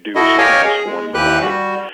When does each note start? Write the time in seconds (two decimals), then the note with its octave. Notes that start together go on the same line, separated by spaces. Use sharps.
0.15 E4 F#4 A4 D#5
0.38 G4 A#4 C#5 D#5 F5 G#5
0.65 G#4
0.86 G#3
1.14 D#2 E3 G4 B4 F#6
1.41 G3 F#4